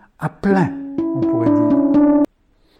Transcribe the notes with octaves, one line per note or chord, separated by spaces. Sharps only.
C#4
E4
E4
D4
C#4
D4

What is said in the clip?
à plein, on pourrait dire.